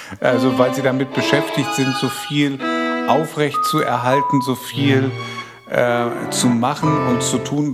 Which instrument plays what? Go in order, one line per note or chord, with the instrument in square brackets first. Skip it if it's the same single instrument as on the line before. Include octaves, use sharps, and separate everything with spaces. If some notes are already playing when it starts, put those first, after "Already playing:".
[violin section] C4 D5
E4 F4 G#4 A4 D5
G#5 D#6 F#6
[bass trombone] B3 [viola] E4
[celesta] D#6
B5
[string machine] A#2 G4
C#6
[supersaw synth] F4 F#4
C#3 G3 D4 E4 B6
[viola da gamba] F2 D#4 A4 [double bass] C3 [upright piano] B5 D6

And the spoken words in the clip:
Also, weil sie damit beschäftigt sind, so viel aufrecht zu erhalten, so viel äh, zu machen und zu tun.